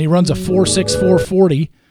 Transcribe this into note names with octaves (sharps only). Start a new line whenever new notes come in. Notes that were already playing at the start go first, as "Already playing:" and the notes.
F#3
D#2 G#2 G#4 D5
D2 B4